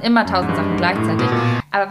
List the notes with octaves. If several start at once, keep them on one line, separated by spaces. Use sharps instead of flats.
F#2
G#2
G2
G#2
A2
B2
A#2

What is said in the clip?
immer tausend Sachen gleichzeitig. Aber